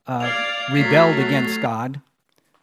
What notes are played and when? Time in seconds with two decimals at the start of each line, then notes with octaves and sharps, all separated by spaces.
0.20 D5 F5 F6 G#6 F7
0.75 F#3 A3 A6 B6 C7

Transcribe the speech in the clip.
uh, rebelled against God.